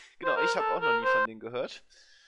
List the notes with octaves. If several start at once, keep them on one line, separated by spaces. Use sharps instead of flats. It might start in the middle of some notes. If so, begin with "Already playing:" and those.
C5
A#4
A4
A#4
C5